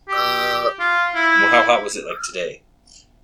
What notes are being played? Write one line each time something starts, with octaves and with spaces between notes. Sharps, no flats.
G4
F4
E4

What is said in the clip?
Uh, Well, how hot was it like today?